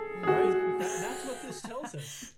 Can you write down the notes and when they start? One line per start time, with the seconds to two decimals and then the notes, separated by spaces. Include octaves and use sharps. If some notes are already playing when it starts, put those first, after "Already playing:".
Already playing: G#4 A4
0.23 G#4
0.27 F#4